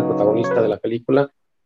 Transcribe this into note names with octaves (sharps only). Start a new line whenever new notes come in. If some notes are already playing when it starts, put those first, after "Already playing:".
Already playing: C#3 F#3 B3 D#4 D#5
C#5
B4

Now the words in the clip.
el protagonista de la película